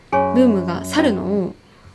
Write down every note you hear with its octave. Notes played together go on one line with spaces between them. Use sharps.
F#2 G#4 C#5 G#5 C#6
C#4 F#4 B4